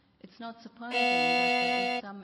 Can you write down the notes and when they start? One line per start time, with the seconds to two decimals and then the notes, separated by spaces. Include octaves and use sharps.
0.91 B3 F5